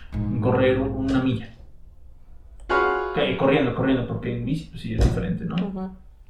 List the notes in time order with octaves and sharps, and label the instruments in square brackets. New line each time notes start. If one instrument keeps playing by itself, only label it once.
[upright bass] A#1 G#2
[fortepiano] F4 F#4 G#4 B4 C#5 F5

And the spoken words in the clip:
en correr una milla? Corriendo, corriendo, porque en bici pues sí es diferente, ¿no?